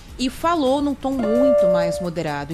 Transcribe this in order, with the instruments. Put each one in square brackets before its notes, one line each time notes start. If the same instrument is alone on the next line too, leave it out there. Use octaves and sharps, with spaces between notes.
[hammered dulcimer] D5 F5